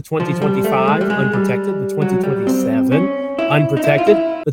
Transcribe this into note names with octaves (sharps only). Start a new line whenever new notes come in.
F3
G3
A3
G#3
G3
G#3
G3
F#3
G3
C4
C#4
E4
D#4
E4
F4
E4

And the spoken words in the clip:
2025 unprotected, the 2027 unprotected, the